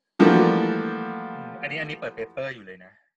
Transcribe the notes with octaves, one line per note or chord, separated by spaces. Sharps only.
E3 F3 G3 A3 A#3 F#4